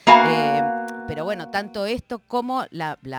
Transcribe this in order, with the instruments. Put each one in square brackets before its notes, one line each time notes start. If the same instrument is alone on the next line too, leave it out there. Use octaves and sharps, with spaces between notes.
[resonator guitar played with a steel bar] A#3 B3 F#4 F5 G#5